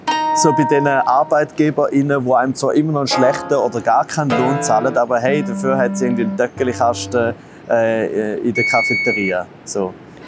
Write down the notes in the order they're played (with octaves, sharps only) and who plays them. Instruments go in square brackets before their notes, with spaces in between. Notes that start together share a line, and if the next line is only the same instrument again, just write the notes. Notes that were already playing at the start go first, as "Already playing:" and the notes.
[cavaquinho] D#4 A#5
[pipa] F3 G#3 C#4
[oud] D3 E3 [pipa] B3 F5
[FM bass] G3
G2
[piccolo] C#7